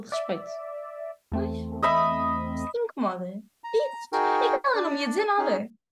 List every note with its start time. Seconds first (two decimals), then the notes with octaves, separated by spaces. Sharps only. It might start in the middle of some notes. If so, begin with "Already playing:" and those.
0.12 D5 E5
1.32 E2 A3 C4
1.83 D#5 E5 B5
3.64 A#5
4.13 D#4 F#4 G#4 A#4 G5
4.75 D4 D5
5.38 C#4 D#4 G#4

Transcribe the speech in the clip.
de respeito. pois, se te incomoda, dizes. É que ela não me ia dizer nada.